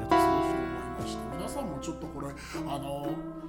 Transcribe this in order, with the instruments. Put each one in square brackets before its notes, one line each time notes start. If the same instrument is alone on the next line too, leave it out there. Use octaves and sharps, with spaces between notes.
[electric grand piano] E4 F#4 F5 B5